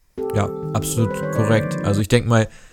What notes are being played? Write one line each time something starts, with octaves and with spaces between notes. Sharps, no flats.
C4 G4 A4
D#3
G3
D#3
C4
D#3
B4
G3 C5
D#3 C#5
A#3 C5 D5
D3
F3
D#4